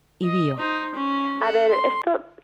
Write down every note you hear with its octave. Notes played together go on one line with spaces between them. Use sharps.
D#5
D#4 C5
C#4
A4 F#5
C6